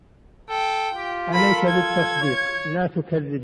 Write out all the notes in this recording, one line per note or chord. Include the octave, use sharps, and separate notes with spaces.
A4 G5
F4 G4
A4 A#4 B5
G#6
C#5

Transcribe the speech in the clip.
عليك بالتصديق. لا تكذب